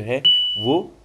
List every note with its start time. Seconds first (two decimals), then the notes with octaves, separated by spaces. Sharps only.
0.25 F#7